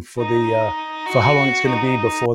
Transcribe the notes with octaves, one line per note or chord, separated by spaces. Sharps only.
D#4
F#4
D#4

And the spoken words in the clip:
for the uh, for how long it's going to be before